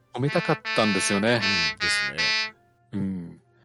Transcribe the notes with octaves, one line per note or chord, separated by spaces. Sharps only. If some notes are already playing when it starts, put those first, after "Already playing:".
A3
A3
A3
G#3
A3